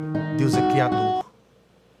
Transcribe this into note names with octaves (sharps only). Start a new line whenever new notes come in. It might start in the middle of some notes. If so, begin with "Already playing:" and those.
Already playing: D#3
D#4
F#4
F#4